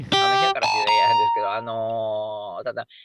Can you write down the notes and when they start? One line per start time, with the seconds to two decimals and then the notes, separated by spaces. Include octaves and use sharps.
0.13 G4
0.63 G#5 A5
0.89 A#5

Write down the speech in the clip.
あの部屋からって言ったら嫌なんですけど、あのーただ、